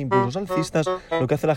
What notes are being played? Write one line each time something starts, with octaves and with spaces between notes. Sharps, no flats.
G3
F#3
F#3
E3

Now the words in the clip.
impulsos alcistas, lo que hace la